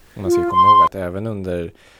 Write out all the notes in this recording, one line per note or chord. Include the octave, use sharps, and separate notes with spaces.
F4
C6